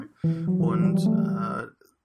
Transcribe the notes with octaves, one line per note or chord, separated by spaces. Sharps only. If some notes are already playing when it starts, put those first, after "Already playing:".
E3
F#3
E3
F#3
G3
G3
A3
G3